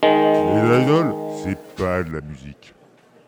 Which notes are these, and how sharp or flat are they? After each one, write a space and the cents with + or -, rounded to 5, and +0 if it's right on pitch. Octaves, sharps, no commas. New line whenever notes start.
D#3 +0 G#3 +10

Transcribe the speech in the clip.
Les idoles, c'est pas de la musique.